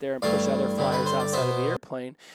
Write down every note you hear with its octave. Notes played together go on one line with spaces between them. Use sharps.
G2 E3 A3 D5 F5
G2 D3 G3
B4
C5
D5
B2 B3 C5 E5